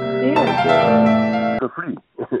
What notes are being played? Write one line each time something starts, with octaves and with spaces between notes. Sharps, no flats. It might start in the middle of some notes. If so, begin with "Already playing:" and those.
Already playing: C3 G3 A#3 E5
A5
G5
F5
E5
A2 E3 A3 D5
E5
F5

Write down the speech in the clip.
Yeah. And uh, this is a free,